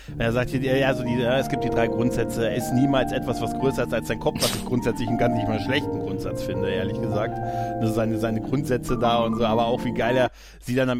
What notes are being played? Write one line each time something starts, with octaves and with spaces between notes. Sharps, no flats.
D2
F3
D2
D2
D3 G5
A3
D#5
A3
A#5
D2
A#3 G5
A#3 F5
A2 A#4
A#3 A#4
G3 C5
A#3
D4
A2
D2 D#5
A#3 G5
D3 F5
D3
D2 G5
F3
D2 F5
A#3
D#2 A5
D#3
A#3
A#3
G3
A#3
G3
D#3
A1 A#5
D3 A5
A1 F5
A1 D#5
A5
G2 G5
G2 G5
D3 A5
D3 A#4
F3 A#4
C2
A#2 C5
A#2
C2 A#4
A3
C2 C5
A#2
A2 F5
A2
G5
C4 F5
G5
A2
C4
A2
A2
G3
D4
D#3
D#2
D#3
A3 D6
A3 C6
A3 C6
A3 D6
D3 A#5
D3
F3 A5
F3
D3 A#5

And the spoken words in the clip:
Wenn er sagt, ja, so die, ja, es gibt die drei Grundsätze, ist niemals etwas, was größer ist als dein Kopf, was ich grundsätzlich einen ganz nicht mal schlechten Grundsatz finde, ehrlich gesagt. Ist seine, seine Grundsätze da und so, aber auch wie geil er sie dann am